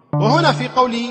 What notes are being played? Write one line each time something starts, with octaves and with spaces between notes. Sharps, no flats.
D3